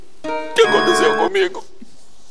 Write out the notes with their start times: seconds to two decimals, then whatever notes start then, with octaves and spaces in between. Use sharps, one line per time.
0.24 D#4 A#4
0.64 D3 G#3 A3 F#4 G#6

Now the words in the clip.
O que aconteceu comigo?